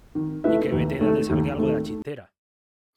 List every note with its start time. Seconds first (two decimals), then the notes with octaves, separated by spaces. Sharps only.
0.15 D#3
0.44 A3 E4 B4 E5
0.72 D#2
1.01 D#3 A3
1.29 D#2
1.58 D#3 A3